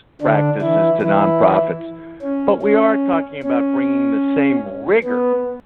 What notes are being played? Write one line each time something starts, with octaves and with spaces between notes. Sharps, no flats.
D3 D4
E3 E4
E3 E4
C#4
C#4
C#4
B3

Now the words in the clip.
practices to nonprofits, but we are talking about bringing the same rigor